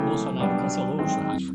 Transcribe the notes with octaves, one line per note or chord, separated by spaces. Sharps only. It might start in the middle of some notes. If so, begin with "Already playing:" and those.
Already playing: C#3 E3 A3 G5
B2 G3 B3 D4
D#3 G#3 C4